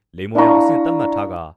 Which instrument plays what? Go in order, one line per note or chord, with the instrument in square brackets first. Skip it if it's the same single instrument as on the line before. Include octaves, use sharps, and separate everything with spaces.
[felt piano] D4 E4 D5 F5 A#5 C#6